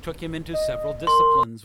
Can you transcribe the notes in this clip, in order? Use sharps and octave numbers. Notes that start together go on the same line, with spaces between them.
D#5
A#4 C6